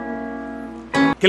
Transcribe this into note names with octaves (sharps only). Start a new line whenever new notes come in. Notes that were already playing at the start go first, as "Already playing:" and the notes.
Already playing: A#3 C#4 E4
E3 A#3 C#4 E4 G4 B4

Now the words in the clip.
¿Qué